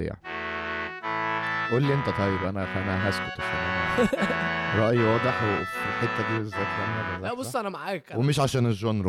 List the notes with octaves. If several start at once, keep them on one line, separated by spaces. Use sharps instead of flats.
E2 E3 A3 F#4
F#4
A2 E3 A3 E4 A4
E5 A5
E2 B2 B3
F#2 F#3 B3
C#5 F#5
A2 F#3 A3 C#5 F#5
E2 E3 A3 C#5 F#5
F#2 F#3 B3 E5 A5
A2 F#3 B3
F#2 E3 B3 E5 A5